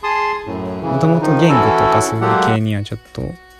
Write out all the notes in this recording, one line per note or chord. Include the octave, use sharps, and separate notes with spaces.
G#4 A5 C6 D#6
F#2 A2
C#3 E3
D#3 F3 D#4
E3 C#4 E4 F#4 A4
F#3 G#3 A#3 G4 A4 F#5